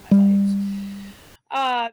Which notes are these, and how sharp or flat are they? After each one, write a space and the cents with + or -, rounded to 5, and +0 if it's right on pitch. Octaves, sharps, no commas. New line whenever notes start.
G3 +25